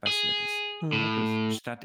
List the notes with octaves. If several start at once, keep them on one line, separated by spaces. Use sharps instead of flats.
G#4
A2